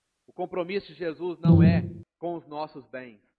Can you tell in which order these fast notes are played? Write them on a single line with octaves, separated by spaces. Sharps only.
E3 F3 G2